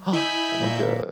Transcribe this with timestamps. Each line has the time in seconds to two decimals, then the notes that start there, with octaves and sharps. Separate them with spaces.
0.13 E4 D#5 E5 G#5 B5 G6
0.60 A#2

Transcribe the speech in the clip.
Oh. Donc euh,